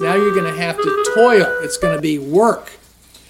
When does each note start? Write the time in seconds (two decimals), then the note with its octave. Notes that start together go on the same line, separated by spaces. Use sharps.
0.01 G4
0.78 G#4
0.86 G4
0.97 G#4
1.06 B4
1.82 D5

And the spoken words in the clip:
Now you're going to have to toil, it's going to be work.